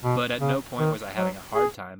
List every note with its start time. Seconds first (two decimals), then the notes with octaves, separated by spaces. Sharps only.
0.04 B2
0.41 C#3
0.79 D#3
1.17 F#3
1.55 G#4